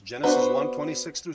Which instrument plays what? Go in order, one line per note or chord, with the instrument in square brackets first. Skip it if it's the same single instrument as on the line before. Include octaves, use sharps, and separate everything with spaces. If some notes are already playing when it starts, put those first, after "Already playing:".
[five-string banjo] B3 D4 F#4 B4 C5